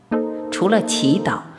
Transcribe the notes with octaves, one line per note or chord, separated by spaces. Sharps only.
A#3 D#4 A4 C5